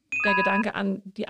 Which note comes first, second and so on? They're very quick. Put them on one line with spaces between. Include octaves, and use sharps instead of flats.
D#7 E7 D#6 G#6 B5